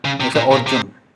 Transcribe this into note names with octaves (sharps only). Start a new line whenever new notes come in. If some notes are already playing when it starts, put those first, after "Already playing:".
C#3
C3
A#2
A#2
C3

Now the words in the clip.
he said Arjun,